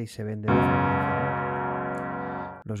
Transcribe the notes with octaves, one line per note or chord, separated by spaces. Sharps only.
C#2 F#2 B2